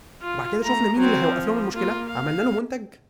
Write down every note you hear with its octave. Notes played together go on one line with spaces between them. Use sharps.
F4
A3 A#5
F#3 C4
F3
A#3 F4
F5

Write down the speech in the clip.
وبعد كده شفنا مين اللي هيوقف لهم المشكلة؟ عملنا له منتج.